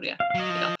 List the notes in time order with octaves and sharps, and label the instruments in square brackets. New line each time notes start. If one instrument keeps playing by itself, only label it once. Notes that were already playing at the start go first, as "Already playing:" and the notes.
[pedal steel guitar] F5
F5
[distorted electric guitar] F#3 [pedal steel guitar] D#5
[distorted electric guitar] F3